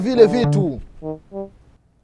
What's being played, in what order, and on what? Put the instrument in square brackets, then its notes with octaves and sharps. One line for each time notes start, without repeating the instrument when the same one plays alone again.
[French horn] D3
[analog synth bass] D3
[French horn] D#3
G3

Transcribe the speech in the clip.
vile vitu.